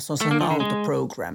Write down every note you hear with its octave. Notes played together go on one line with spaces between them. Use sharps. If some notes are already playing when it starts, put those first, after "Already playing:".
A3
A#3
F3
D3
G#3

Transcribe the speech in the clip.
Se on sellainen autoprogram,